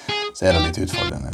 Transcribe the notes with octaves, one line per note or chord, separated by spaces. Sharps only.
G#4
G4
F4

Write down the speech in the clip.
så er det litt utfordrende.